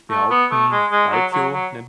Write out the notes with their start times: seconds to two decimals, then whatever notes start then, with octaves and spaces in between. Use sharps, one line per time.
0.10 A3
0.31 B3
0.51 A3
0.71 G#3
0.91 G#3
1.12 F#3
1.32 F#3
1.53 F#3